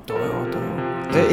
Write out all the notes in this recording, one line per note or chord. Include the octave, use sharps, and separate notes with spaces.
A4
F3 A#4
C3
C3
F3
C3
F3
C3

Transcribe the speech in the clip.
To jo, to jo. Je,